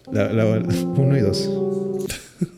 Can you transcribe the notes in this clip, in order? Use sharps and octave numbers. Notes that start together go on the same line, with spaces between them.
C4
F3
C4
C#3
G3
F#4
F#4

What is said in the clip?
La, la- uno y dos.